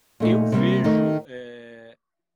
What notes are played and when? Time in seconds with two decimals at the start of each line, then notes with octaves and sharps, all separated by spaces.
0.20 A#2 A3 D#4
0.52 C3 G3 A#3
0.84 D#3 A3 D#4